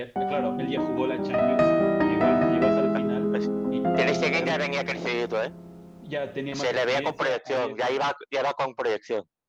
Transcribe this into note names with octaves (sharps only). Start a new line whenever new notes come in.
G3 F#5
B3
E3
D#4
D#4
G3
D#5
B3 E5
E3 D#5
G3
D#4 D#5
B3 E5
E3 D#5
G#3 E5
G#3
G#3
G#3
C4
C4
F3 F5
E5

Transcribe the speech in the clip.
Eh, claro, él ya jugó la Champions, llegó, llegó hasta la final. Y, Ter Stegen ya venía crecido, ¿eh? Ya tenía más Se le veía con proyección, ya iba, ya iba con proyección